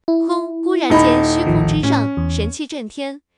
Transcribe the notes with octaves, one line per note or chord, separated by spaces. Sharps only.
E4
D#1 D#4 B5
A1 D#3 F3
A2 C#4
E2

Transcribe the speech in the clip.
轰！忽然间，虚空之上神气震天，